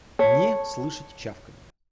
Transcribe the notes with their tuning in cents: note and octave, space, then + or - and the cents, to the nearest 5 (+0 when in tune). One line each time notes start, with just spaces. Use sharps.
C#5 -5 A5 +0